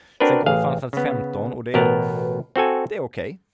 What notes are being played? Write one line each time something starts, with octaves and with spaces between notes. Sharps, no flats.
C4 D4 F#4 A#4 B4
A1 G#4 F5
C#3 B3
A1 B2 B3 A#4
C4 F#4 A4 G#5